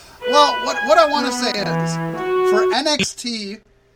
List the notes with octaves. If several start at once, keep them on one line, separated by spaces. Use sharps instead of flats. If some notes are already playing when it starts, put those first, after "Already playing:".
B4
G#5
B3
E3
F#4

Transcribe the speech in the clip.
Well, what what I want to say is, for NXT,